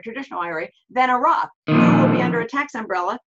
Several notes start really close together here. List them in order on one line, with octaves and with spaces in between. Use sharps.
D#3 A#2 F3